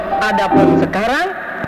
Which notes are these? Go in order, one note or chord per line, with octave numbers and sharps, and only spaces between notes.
G5
A5
F#2 E3 G3 C4 D#4 G5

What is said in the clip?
adapun sekarang